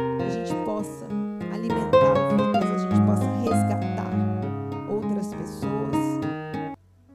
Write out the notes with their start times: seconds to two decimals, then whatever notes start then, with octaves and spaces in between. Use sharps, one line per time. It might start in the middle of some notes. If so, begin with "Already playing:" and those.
Already playing: C3 A#4
0.19 F3
0.50 D#4
0.79 C#3
1.10 G#3
1.41 F3
1.70 D#2 A#4
1.93 C5
2.01 C#3
2.15 C#5
2.30 G#3
2.38 C5
2.54 F5
2.61 F#3 D#5
2.91 G#2
3.21 C4
3.47 D#5
3.51 G#2 F5
3.82 F#3
4.12 G#2
4.42 C#3
4.72 D#4
5.02 G#3
5.32 D#2
5.62 C#3
5.93 D#4
6.22 D#3
6.54 C#4